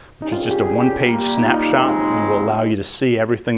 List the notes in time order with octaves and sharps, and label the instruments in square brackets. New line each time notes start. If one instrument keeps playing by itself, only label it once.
[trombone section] C2 C3 G3 C#4 [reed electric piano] D#4
[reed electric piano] F4
G#4
G4
G#4
G4
[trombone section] A#2 G3 A#3
[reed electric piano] G4
D#4
F4
D#4
[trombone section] D#2 C#3 G#3 C4 D#4